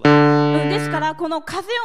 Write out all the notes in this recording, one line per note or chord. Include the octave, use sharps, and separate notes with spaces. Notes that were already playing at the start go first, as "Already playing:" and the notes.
D3